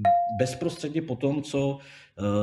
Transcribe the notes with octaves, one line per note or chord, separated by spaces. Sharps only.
F5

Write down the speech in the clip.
bezprostředně po tom, co eh,